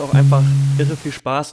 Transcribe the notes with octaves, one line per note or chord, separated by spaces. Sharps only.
C#3